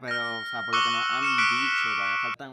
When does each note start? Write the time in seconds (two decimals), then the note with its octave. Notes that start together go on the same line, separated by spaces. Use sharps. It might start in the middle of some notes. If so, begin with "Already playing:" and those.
0.08 F6 A#6
0.73 C#6 D6 E6 F#6 C#7 G7
1.23 F6 C#7 E7
1.38 D6 F6 F#6 B6 C#7 D7